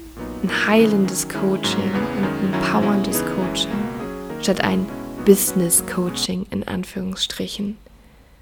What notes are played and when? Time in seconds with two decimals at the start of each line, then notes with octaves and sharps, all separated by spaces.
0.17 A#2 F#3 B3 D#4
0.47 A#2 F#3 B3 D#4 A#4
0.77 C#3 E3 G#3 D#4
1.05 D#3 F#3 C#4
1.34 D#3 G#3 C#4 E4
1.64 G#2 F#3 A#3 C#4
1.93 E2 C#3 E3 B3
2.23 F#2 D#3 G#3 C#4
2.53 F#2 D#3 F#3 C#4 E4
2.82 B2 G#3 C#4 E4
3.11 C#3 E3 B3 D#4 G#4
3.41 F#2 E3 G#3 C#4 E4
3.71 C#2 B2 A#3
4.00 F#3 C#4 G#4
4.29 D#3 A#3 D#4 A#4
4.59 C#3 G#3 C#4 E4
4.88 B2 G#3 C#4 E4
5.18 A#2 F#3 B3 D#4 F#4
5.47 F#3 C#4 F#4 B4
5.76 G#2 F#3 A#3
6.06 B2 G#3 C#4 F#4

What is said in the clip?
ein heilendes Coaching, ein empowerndes Coaching, statt ein Business Coaching in Anführungsstrichen.